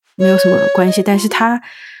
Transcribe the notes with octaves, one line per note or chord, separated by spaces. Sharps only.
C#5
D#5
F4
F#4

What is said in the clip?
没有什么关系，但是她